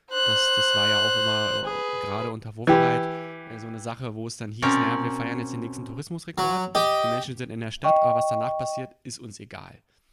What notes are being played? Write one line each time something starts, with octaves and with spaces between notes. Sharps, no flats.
C5 F#6
G#4 B4
E3 G4
B2 C4 C#4 A#4 D5
F#3
G4 D#5
D#5 G5 C#6